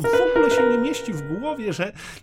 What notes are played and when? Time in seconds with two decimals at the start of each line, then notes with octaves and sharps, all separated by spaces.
0.04 A#4
0.13 B4
0.36 A#4
0.51 B4
0.58 A#4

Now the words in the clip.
w ogóle się nie mieści w głowie, że,